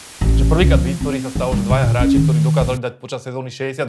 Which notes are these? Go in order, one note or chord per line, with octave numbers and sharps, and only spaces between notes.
A1
C#2
F3
C4
F3
G3
C3
A#2
C#4
D#3
A#1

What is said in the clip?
že prvýkrát v histórii sa stalo, že dvaja hráči, ktorí dokázali dať počas sezóny 60